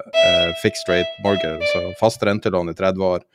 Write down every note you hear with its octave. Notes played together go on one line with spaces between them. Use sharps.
E5
E5
E5
D5